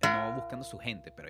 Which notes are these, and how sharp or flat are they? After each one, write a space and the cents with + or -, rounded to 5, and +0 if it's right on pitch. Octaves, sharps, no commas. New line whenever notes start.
F4 -45 A#4 +0 F#5 +0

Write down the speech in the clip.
no buscando su gente, pero